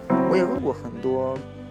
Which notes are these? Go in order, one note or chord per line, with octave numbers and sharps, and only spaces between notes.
F#3 C4 E4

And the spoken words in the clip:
我也问过很多